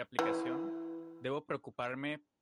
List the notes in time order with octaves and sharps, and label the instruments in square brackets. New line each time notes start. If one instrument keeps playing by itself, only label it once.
[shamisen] E3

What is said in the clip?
aplicación, ¿debo preocuparme